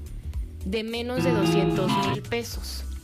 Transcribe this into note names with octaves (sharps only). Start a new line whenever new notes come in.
A2 E3 F3 B3
E3 F4 G#4
C#2 A3
D2 C3 C4 F5 B5 C6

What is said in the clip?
de menos de 200 mil pesos.